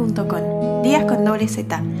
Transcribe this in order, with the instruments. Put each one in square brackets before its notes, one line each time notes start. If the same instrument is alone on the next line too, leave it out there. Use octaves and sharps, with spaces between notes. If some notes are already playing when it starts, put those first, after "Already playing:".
[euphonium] G#3